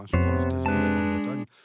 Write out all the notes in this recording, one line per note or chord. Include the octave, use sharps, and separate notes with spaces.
F2 C3 B3 C5 C#5
G#3 D4 B4 A5